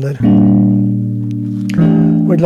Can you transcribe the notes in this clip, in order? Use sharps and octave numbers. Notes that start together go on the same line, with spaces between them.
A#2 G3 A#3 D4
E3 A3 D4 G4